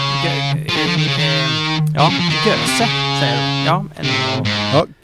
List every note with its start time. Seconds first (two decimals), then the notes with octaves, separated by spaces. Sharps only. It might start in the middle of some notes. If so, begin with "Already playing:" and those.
Already playing: C#3
0.69 F3
0.77 D#3
0.87 F3
0.97 D#3
1.07 C#3
1.18 D#3
1.99 D#3
2.09 C#3
2.19 F3
2.30 D#3
2.53 A#2
2.67 C3
2.81 C#3
4.03 C3
4.45 G#2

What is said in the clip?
Gö, eh, eh, ja, göse säger jag då. Ja, en, Ja. Ja,